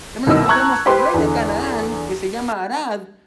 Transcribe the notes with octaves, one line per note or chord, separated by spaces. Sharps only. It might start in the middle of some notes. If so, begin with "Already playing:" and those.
C2 B2 D#3 D#5 E6
A5 A#5 C#6 F#6 G#6
G4 B4 C5 C6
E2 D3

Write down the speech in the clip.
hermano, encontramos que el rey de Canaán, que se llama Arad,